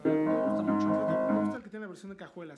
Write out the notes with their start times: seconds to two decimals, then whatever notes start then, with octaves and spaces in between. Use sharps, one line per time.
0.05 D#3
0.26 G#1
0.46 G#2
0.67 G#2
0.87 G#1
1.08 G#1
1.29 G#2